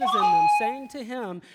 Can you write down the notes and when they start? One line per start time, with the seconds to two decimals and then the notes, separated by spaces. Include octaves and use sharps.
0.01 F#5
0.06 C#6
0.11 D6
0.16 D#6
0.21 G#5